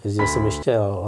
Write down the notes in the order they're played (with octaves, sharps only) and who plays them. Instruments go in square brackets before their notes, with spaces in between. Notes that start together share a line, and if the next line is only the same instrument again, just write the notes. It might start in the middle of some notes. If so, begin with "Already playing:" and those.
[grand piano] D2 B5 B6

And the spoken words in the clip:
Jezdil jsem ještě,